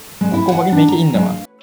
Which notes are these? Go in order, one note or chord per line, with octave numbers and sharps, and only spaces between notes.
G#3
E4
F#5
D4
A#5
G#3
F5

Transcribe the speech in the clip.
ඔක්කොම වගේ මේක ඉන්නවා.